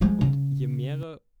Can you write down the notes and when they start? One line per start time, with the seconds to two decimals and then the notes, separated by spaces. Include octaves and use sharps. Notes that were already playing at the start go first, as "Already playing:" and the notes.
0.01 F3 G#3
0.21 C#3